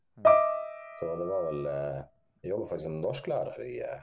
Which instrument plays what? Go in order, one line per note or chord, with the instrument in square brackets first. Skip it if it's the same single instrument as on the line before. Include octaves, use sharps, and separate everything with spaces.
[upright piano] D#5 E5 D6